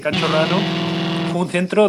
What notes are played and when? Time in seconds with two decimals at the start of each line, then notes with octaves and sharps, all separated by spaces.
0.13 E3 F#3